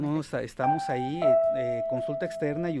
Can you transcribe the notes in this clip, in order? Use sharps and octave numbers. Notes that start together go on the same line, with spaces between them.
G5
E5